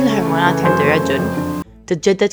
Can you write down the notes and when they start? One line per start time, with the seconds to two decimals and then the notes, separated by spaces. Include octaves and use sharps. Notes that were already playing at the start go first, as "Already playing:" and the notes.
Already playing: C#3 C#5
0.10 A3
0.27 C#3
0.46 E3
0.64 F#2 C5
0.83 A3
1.01 C#3
1.19 F2
1.37 D3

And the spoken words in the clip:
الهرمونات عند الرجل تتجدد